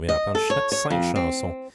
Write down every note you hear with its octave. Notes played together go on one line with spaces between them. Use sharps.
D#5
A4
C#5
C#5
F2
C4